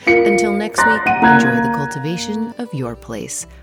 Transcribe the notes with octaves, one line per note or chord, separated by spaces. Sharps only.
F4 A#4 C#7
A#5 C6 F#6 A6 A#6
F#5 D#7
A#3 A#5 F#6 G#6